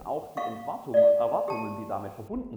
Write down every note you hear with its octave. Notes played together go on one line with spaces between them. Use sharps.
F5 C#6
D5 F5
G4 A5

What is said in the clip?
auch die Erwartungen, die damit verbunden